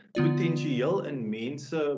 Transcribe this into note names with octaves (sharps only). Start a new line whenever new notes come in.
D3 B3 F4 D5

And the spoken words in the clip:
potensieel in mense